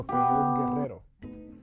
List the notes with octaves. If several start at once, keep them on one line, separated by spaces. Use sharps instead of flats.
B3 G4